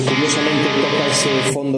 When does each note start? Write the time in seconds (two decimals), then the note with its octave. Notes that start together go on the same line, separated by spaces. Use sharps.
0.07 D3 G#3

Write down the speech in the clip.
curiosamente toca ese fondo